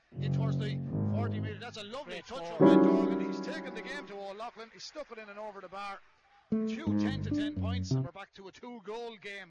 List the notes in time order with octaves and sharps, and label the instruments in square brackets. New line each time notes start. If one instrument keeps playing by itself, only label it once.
[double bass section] F#1
G#1
[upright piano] D#3 F#3 G3 C#4 E4
[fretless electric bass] A3
G#2
G1
D4
F#2
C3